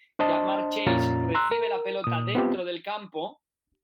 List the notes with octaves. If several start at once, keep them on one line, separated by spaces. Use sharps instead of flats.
D4 C5 D#5 A5 C6
F2 A#2 C#4 F4 A#5 A6
A#5 C6 E6 F#6
A#4
A#2 D#6
B3 C4 F4 G4